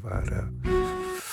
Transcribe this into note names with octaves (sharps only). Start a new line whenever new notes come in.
B1
G3 C#4 F#4